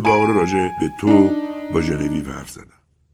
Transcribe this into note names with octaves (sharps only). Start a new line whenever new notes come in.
G#5 D7
D4 D#4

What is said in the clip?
باغ رو راجع به تو با ژنویو حرف زدم.